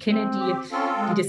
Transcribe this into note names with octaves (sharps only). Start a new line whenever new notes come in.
C4
G4
C4 C#4 F4 A4
G#3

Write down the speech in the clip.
kenne die, die das